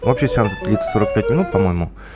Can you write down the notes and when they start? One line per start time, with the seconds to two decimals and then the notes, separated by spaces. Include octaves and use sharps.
0.02 B4
0.16 D4
0.28 B4
0.45 A5
0.61 F#3
0.74 E5
0.87 F#5
1.01 C#5
1.22 A#4
1.38 F4
1.52 A#4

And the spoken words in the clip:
Ну, вообще сеанс длится 45 минут, по-моему.